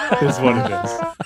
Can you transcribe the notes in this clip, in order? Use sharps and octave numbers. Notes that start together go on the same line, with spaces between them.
B3
F#2
B2
C4
F4
A#2
E4